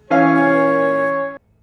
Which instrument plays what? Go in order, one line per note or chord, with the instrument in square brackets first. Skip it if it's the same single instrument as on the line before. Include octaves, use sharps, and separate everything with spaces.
[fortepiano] E3 C#4 F5 [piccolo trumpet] C#5